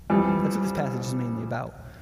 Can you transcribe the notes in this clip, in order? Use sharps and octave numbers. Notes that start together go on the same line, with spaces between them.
F2 E3 G3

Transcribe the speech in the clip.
That's what this passage is mainly about.